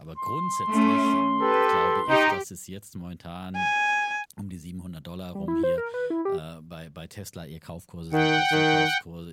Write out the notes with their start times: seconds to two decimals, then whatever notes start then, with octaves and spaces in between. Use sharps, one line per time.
0.17 C6
0.70 A3 C#4
1.41 G4 A4 B4
2.08 D#4 G4
3.57 G#5
5.35 G3
5.48 E4
5.63 C5
5.78 A#4
5.94 B4
6.10 E4
6.25 G4
8.13 D#3 F#5 G5
8.52 D#3